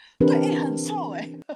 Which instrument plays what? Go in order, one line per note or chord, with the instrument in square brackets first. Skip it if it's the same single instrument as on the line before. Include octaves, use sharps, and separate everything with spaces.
[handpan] E3 C4 D4 G4 A#4 B4